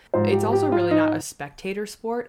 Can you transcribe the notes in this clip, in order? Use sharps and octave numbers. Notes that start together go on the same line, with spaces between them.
G#2 F3 C5
G4
G4
F4
D#4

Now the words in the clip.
It's also really not a spectator sport.